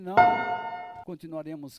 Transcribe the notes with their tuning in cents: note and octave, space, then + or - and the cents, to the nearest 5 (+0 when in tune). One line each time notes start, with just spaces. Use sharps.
F5 +45 A#5 -45